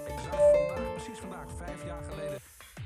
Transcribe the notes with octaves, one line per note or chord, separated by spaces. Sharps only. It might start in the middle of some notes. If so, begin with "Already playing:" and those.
Already playing: D3
A4
A#4
A4
F3 D5
C5
A#3 A4
E2
D3
G3